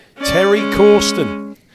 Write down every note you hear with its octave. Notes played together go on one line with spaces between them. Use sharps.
C#4 D5
G#3 C#4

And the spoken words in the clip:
Terry Corsten,